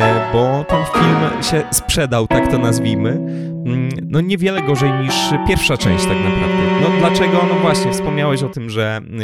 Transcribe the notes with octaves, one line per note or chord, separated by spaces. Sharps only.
F#3 C#4 E5 A5
C#5 D#5 B5
C2 G#2 B2 A#3 A#4 D#6
B3
C3 E3 E4 C#5 E5 A#5
G4
F#4 G4 D5
F#3 E4 G5 A5 A#5
F#3 G3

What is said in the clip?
bo ten film się sprzedał, tak to nazwijmy, mm, no niewiele gorzej niż pierwsza część tak naprawdę. No dlaczego? No właśnie, wspomniałeś o tym, że